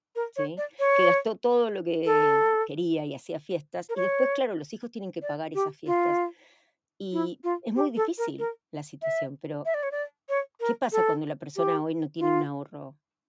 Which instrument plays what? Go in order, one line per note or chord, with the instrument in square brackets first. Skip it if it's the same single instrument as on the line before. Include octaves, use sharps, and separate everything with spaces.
[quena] A#4
C#5
D5
C#5
A4
A#4
C#5
D5
G4
F4
E4
F4
G4
A4
A#4
A#4
E5
E5
D5
C#5
D5
C#5
A#4
A4
G4
F4